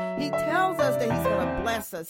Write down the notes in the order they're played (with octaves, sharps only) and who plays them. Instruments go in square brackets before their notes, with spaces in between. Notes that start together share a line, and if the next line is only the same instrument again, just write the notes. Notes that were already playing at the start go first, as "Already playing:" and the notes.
Already playing: [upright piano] F#3 [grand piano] E5
[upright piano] D3
[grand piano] E5
[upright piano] E4
[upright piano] C3 [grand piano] D5
[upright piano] E2
[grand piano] C5
[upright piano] C4